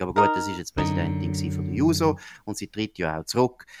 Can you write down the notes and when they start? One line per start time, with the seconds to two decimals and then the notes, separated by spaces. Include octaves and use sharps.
0.16 D#4 A#4
0.78 F#2 D3 D#4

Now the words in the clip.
Aber gut, das ist jetzt Präsidentin von der JUSO und sie tritt ja auch zurück.